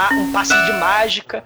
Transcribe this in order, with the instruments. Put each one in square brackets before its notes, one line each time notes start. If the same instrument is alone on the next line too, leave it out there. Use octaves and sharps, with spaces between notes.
[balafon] C#4
[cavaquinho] D5 E5 F#5